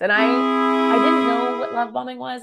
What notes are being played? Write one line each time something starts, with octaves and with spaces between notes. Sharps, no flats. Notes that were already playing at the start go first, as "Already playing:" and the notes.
C4 E4 G#4